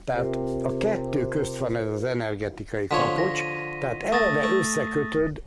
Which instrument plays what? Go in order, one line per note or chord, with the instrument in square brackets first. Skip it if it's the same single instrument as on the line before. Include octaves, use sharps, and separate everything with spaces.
[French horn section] C3 [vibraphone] F4 A#4 C5
[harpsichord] D3 F3 C#5 [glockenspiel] B6
[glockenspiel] A#6
D#7
[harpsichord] A3 [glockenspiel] D#6 A6 A#6
[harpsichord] A3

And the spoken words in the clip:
tehát a kettő közt van ez az energetikai kapocs, tehát eleve összekötöd